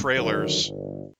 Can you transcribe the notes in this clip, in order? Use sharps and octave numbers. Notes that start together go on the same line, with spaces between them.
G1 D#2 D3 D#3 F#3
G1